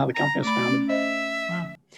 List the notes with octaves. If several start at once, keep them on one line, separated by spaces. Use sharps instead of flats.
A#5
A3 D5 B5
C#4
C5 D#5 E5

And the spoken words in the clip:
how the company was founded. Wow.